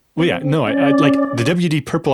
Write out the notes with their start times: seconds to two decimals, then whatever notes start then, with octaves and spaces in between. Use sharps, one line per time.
0.19 C4
0.67 C#4 D5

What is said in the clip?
Well, yeah, no, I, I like the WD purple.